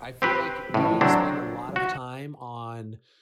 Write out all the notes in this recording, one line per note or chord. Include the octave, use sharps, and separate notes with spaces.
C4 G4 B4
A1 A2
D3 F#3 C4 D4
F#4